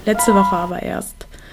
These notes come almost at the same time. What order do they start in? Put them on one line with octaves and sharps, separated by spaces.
F5 B5 A#5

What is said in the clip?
Letzte Woche aber erst.